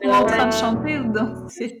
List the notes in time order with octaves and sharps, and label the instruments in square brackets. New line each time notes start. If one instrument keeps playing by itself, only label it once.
[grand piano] F#1 F#2 E3 B3 F#4 [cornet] A3
[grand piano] E2 B2 F#3 A3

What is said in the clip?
ou en train de chanter ou de danser.